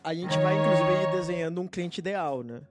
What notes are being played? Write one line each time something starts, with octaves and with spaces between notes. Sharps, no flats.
D#3 C#5